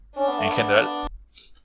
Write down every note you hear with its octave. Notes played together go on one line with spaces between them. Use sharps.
C#4 D4
B3
A3
B3
A3
B3